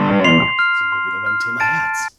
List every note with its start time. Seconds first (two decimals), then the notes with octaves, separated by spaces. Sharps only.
0.24 C6 C7 F7
0.59 F6
0.92 C6
1.26 F6
1.60 A5 A6 D7